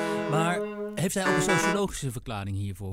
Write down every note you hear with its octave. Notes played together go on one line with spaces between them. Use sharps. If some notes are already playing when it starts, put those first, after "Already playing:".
Already playing: E3 G#3
D3 F#3
E3
E3 G#3